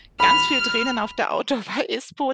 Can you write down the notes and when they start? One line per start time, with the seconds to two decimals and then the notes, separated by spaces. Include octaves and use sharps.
0.20 B5 F6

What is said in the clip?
ganz viel Tränen auf der Auto bei ISPO.